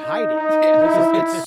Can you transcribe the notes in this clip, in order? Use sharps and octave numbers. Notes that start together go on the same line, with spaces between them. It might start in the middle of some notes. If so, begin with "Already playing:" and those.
Already playing: D#4
D#4
E4